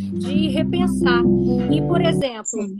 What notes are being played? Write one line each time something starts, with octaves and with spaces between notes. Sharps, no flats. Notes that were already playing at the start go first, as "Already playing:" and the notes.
Already playing: G2
F3
C2
C3
C2
F3
C2
B3
D3
F#3